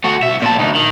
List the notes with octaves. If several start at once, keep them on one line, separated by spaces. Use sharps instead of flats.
A3 F#4
C2 E5
A#2 A5
D2 D#4
D#3